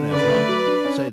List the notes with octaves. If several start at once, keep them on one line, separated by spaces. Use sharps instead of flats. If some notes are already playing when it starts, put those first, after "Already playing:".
Already playing: D3
C#3 B4 D5
A3
F#3
D4
C#4